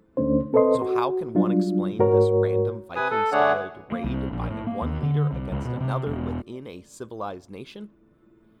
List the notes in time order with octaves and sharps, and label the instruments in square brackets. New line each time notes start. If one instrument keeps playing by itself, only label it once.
[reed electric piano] D2 A3 C#4 D4 C5
C4 A4 B4 C5 D#5 C6
F#4
F#3 G3 D4 F4
G#2 F#4 A#4 C#5
[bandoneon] C3 B4 G#5 D#6
A4
D3 A3 D4 G#4 C#5 F#5
[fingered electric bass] A#3
C2
A#1
A2
A#3
D#2
D3
C2
C#2
B2
C3
E1